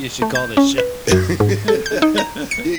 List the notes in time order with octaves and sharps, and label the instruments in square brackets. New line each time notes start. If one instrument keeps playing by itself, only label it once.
[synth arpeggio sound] A3
G6
C#4
B4
F#2
G#2
A4
G6
D#4
A#5
C#7